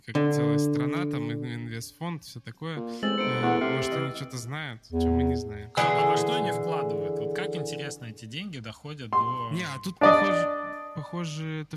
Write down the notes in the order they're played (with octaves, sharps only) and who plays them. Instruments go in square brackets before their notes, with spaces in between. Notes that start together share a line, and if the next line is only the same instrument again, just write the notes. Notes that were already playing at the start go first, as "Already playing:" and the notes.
[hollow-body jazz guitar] D3
[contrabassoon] A#2
[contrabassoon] A1 [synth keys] G#3 [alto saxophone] C4 [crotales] E6 A6 F#7
[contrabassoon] G1 [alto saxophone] C5 [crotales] C#7 D7
[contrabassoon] E2 [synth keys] A3 [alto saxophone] F#5
[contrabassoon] C3 [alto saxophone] C5 [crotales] F6 C7
[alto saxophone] E3 [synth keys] D#5
[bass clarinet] E2
[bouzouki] D3 E3 G#4 A4
[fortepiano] C6
D4 D5 D#5